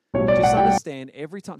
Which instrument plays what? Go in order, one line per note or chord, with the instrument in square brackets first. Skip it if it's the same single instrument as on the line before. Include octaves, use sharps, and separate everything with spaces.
[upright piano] B1 A2 G3 [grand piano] C#5
[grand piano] D5
F#5
[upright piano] A2 G3 [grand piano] G5